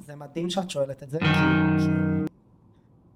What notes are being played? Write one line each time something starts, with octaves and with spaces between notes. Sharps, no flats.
F#2 D#3